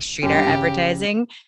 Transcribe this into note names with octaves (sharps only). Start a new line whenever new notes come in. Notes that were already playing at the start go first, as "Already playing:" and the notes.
F#2 G4
G2
C#3